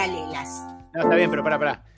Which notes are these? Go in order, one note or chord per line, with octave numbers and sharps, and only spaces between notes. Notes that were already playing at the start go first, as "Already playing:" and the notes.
Already playing: F2
F3 A3 D4 A4 C5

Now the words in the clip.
paralelas. No, está bien, pero para, para.